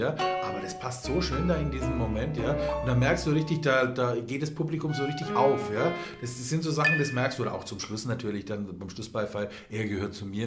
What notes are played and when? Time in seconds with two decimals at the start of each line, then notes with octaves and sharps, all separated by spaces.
0.19 F#4 C#5
1.04 C#2 D#4 F4 A4 A#4 D7
1.32 G#4 A4 C#5 E6
1.81 D3 B3 D#4 E4
2.38 B1 A#2 D3 C4 D5
2.69 A5 C#6
4.90 F#5
5.24 G#3 G#4
5.75 F4
6.85 A6 D#7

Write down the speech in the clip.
ja, aber das passt so schön da in diesem Moment, ja, und da merkst du richtig, da, da geht das Publikum so richtig auf, ja, das, das sind so Sachen, das merkst du, oder auch zum Schluss natürlich, dann beim Schlussbeifall, er gehört zu mir